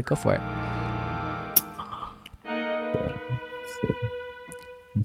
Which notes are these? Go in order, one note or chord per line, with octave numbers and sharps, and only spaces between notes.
A#1 E2 D#3 G#3 A4 F5 G5 D6
A#3 D#4 A4 A#4 D#5 F#5
B4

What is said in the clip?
go for it. Yeah. Let's see. One